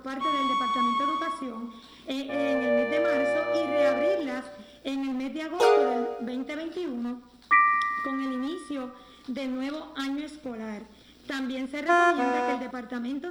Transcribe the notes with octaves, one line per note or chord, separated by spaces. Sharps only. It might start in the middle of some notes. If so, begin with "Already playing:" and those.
C#6
A#2 D5
G#4 A#4 D5 F5 F#5 D#6
D6 A#6 B6 D7
F4
B3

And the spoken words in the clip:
parte del Departamento de Educación eh, en el mes de marzo y reabrirlas en el mes de agosto del 2021 con el inicio del nuevo año escolar. También se recomienda que el Departamento